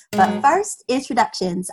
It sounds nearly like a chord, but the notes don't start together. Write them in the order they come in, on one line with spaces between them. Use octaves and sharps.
G#3 G#2 F#3 B2